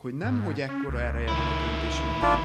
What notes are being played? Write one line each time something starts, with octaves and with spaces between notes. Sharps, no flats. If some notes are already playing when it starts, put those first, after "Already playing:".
G#2
C#4
C#2
D#3 E4
A1 D4 F4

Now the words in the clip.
hogy nem, hogy ekkora ereje van a döntésünknek, hogy